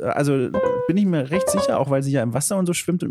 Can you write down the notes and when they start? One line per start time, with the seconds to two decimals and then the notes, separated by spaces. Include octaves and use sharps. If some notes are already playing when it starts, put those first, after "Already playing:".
0.54 C5
0.63 B4
1.33 C5
1.47 D5
1.57 C#5